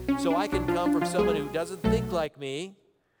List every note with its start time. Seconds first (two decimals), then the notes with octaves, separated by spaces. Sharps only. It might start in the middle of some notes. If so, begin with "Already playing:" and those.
Already playing: B1 B2 F#3
0.08 C#4
0.30 D4
0.52 B1 B2 F#3 D4
0.68 F3 F4
0.86 D4
1.01 F3 F4
1.18 B1 B2 F#3 G#3 G#4
1.84 B1 B2 F#3 A3 A4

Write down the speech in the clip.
So I can come from someone who doesn't think like me,